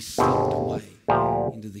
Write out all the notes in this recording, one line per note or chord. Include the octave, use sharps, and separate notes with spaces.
G1 D#2 B2 C4 G#4 E5
D2 A#2 F3 G4 A5 A#5